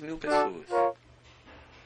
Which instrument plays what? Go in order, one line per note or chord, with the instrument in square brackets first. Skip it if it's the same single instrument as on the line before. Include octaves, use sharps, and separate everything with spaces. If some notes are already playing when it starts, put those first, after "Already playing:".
[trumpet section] D4 F#4 A4 D5
F4 A#4 C#5 F5